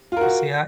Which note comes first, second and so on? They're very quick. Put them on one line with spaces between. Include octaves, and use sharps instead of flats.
F4 A#4 F#4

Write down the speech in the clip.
o sea,